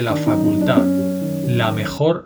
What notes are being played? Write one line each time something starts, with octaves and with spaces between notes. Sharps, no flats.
D#3 D4
D#4
F#2
D#4
F#2
D4
F#2 C#4
F#2
D#3
F#2
D#3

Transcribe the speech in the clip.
la facultad la mejor